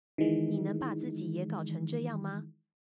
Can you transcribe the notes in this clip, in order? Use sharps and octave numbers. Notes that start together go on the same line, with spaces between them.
D#3 E3 G#3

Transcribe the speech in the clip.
你能把自己也搞成这样吗？